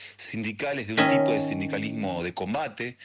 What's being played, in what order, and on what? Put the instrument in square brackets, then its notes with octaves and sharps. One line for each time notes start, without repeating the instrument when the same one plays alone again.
[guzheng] D#3 C#4 D#5 E5